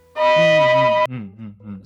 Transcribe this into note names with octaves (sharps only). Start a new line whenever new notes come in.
D#5 B5